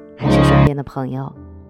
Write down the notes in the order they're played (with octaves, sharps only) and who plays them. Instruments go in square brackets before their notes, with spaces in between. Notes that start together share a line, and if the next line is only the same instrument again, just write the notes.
[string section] C#2 C#3 F3 D#4